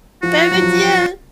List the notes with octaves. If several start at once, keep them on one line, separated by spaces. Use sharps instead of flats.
F3 F#4
F#3
F3